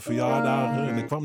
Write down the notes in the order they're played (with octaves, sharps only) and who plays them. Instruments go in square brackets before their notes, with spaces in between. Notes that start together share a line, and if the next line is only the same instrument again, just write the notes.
[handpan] D#4 [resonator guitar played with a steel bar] D5
[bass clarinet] A#3 [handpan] A#4
[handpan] C#3
[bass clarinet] A#2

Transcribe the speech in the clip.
verjaardagen en ik kwam